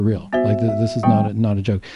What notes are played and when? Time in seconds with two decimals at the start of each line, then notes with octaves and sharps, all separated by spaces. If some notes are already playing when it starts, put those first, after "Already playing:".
Already playing: G3
0.33 B3 F#4 C5 E5
0.68 E5
1.03 D#3 G3 C4 G5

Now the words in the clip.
real. Like th- this is not a, not a joke.